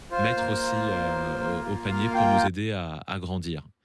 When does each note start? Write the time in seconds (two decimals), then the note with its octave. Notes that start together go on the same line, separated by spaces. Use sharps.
0.11 F4 C5
0.36 A#3
0.62 F4
0.87 A#3
1.14 F4
1.39 A#3
1.64 F4
1.89 A#3 F5
2.14 F4 G5